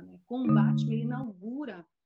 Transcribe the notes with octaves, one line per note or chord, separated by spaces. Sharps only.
D3 A3 D#4